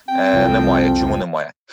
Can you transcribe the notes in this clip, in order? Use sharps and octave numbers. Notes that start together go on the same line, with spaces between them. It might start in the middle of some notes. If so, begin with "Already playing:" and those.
C4 G5
C2 F2 F3
C#2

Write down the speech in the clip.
е, немає. Чому немає?